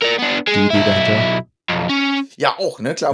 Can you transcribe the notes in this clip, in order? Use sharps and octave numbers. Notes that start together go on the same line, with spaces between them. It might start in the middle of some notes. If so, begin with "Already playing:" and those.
A#4 D5
B3 D4
G#3
B1 E4
B1 F2
C#4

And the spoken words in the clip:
die Idee dahinter? Ja, auch, ne, klar.